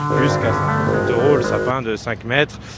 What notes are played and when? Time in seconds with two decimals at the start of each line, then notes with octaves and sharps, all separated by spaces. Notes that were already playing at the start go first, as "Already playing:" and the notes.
Already playing: D3
0.10 G#1
0.17 C4 D4
0.30 G2
0.42 B3 C#4
0.50 D3
0.68 G2 A3 B3
0.87 G#1
0.93 G#3
1.06 G#1
1.19 G3
1.25 G#1
1.44 G#1 G#3